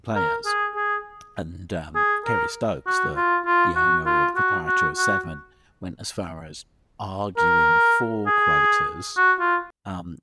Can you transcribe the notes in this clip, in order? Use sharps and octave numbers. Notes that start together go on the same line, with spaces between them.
A#4
G#4
G#4
G#4
A#4
F#4
F4
F4
F#4
F4
F#4
F#4
F#4
A#4
G#4
F#4
F4